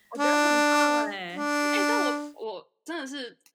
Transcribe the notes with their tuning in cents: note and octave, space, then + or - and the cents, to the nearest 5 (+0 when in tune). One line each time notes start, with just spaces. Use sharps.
D4 +5
D4 -5